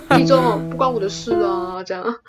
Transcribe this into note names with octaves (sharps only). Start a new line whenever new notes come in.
E3
F4